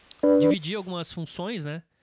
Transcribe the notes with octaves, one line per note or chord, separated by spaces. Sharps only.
D4 B4